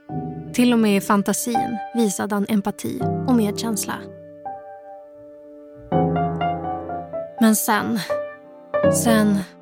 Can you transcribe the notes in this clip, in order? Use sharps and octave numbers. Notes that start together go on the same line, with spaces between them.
E2 C3 D#3 F#5
G5
G2 E3 F5
G5
F2 C#3 E3 F#5
F5
F5
F#5
F5
E5
G5
F#5
D5
D5
F#2 D#3 C#5
C#5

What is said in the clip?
Till och med i fantasin visade han empati och medkänsla. Men sen, sen